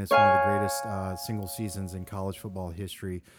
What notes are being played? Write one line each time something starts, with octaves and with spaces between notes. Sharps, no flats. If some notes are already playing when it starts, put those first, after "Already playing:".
C#5 F5 G#5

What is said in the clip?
It's one of the greatest uh, single seasons in college football history.